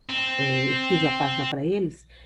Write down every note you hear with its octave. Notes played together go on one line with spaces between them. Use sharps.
C4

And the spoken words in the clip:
é, eu fiz uma página para eles.